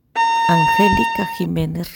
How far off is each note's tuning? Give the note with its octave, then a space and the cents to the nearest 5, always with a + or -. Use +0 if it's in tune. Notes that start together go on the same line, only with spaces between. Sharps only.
A#5 -30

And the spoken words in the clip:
Angélica Jiménez